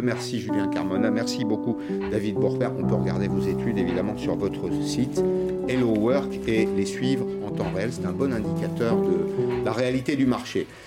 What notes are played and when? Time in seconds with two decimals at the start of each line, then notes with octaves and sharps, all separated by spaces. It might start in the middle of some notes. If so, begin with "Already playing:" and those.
0.02 B2
0.49 D4
0.95 B3
1.42 D4
1.89 G3
2.36 C3
2.83 C2
3.29 G3
3.76 B3
4.22 D3
4.70 D3
5.17 F#3
5.63 C4
6.10 G3
6.57 G3
7.03 G3
7.50 E3
7.97 F#2
8.44 E3
8.90 G3
9.37 B2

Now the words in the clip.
Merci Julien Carmona. Merci beaucoup David Borfer. On peut regarder vos études évidemment sur votre site Hello Work et les suivre en temps réel. C'est un bon indicateur de la réalité du marché.